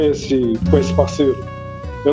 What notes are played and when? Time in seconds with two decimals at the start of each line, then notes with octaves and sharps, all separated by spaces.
0.62 F2